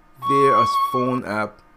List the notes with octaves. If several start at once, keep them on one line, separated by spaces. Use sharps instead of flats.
C#6